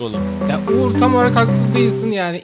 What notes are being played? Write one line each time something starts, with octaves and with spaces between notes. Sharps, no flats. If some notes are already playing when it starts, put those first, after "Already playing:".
E2 G3
G3
G2 G4
D4
C3 G3
G3
G4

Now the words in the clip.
olayım. Ya Uğur tam olarak haksız değilsin. Yani